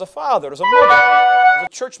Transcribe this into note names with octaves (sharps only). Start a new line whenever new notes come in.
B5
B4
D5
F#5